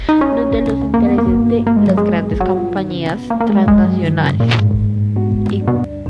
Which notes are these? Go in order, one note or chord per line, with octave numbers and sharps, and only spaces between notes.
D#4
C#4
A#3
B3
A#3
A#3
G#3
F#3
G#3
F#3
F3
D#3
C#3
B3
A#3
A#3
G#3
G#3
F#3
D#3
C#3
G#2
A#2
G#2
B2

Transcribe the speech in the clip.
donde los intereses de las grandes compañías transnacionales y,